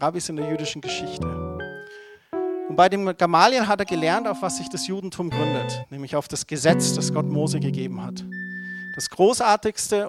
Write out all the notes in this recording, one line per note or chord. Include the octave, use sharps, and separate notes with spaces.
A4 A#4 E5
D3 F#3 F#4 F5
E2 B4 D6
G#4 G6
E4 F#4
C4 F5 G#5
B2 A3 B3 C5 C#5 A5
C#3 F#3 B3
A6